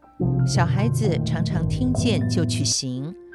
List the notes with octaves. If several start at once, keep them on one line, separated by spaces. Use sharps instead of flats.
B1 C3 F3 D4
F#2 B2 D3
E1 A#2 D#3 A3
A1 G2 D#3
F#2 A2 E3 B3